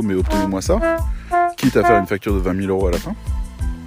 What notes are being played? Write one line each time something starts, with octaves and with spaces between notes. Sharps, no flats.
D#4
E4
F4
F4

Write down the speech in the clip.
mais obtenez-moi ça, quitte à faire une facture de 20 000 euros à la fin.